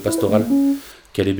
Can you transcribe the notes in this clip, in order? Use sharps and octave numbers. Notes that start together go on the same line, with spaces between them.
E4
B4
A3
A#3
C#4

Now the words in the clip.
pastoral. Caleb